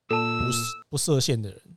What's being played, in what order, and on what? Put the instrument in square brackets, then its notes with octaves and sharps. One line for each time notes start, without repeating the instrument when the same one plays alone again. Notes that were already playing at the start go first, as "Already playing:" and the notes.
[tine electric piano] A#2 [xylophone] A4 A5 [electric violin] E6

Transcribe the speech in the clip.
不是不设限的人。